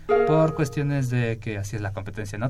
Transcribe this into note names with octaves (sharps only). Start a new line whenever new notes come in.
G#4 A#4 F5